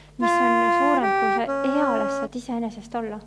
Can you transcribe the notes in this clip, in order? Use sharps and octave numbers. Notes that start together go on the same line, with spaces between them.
F4
G4
C#4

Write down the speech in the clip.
mis on suurem, kui sa eales saad iseenesest olla.